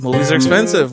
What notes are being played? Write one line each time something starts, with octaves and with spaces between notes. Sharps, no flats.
C3 C4
F3 G#3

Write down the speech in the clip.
movies are expensive.